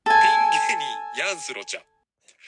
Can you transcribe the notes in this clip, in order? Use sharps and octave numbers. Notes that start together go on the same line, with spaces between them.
A4 G#5